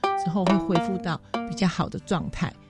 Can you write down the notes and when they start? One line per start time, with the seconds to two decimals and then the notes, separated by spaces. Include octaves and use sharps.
0.04 G4
0.47 C#3 E3
0.75 A#3
1.34 A#3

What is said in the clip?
之后会恢复到比较好的状态。